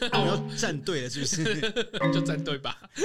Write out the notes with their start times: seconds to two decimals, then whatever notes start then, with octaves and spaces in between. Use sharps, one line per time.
0.12 D3 A3 A#3 G#4 G5 A#5
2.00 D#3 E3 C#4 E4 C5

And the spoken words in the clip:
我们要站队了，是不是？就站队吧。